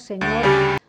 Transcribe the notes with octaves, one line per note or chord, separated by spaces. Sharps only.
D2
C#3 G3 C#4 G4